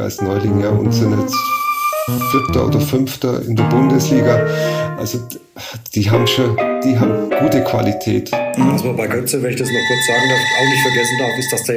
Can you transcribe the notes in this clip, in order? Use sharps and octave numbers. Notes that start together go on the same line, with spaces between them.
G4
G#2
A#2
C4
D6
D#5
B2
D6
E2
D3
D#3 A#3 G#5 C6
F#3
D4 A#4 D#5
A3
F4
F4 F#4 G#4 C5
B3 G4 D#5 F5
G#3 C4 D#4 A4
F#4 G4 C#5 D5 E5 F#5
B2 D5 G#5
F3 F#3 G#3 A#5
A5 A6 B6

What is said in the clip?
als Neuling, ja, und sind jetzt Vierter oder Fünfter in der Bundesliga. Also die haben schon, die haben gute Qualität. Mhm. Was man bei Götze, wenn ich das noch kurz sagen darf, auch nicht vergessen darf, ist, dass der